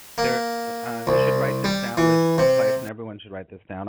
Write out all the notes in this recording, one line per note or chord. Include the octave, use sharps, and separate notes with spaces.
A#3
C2
G3
E3
C3